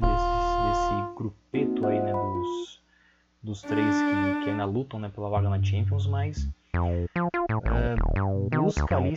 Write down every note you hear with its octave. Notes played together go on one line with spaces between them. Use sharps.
D#1 F4
A#3 C4 D#4 F#4
F4 C5 D#5 E5 F#5
B5
F4
D4
G2
C#2
F2
F3
F4
A2
A1
D#1
G2
D#3
D2
F#2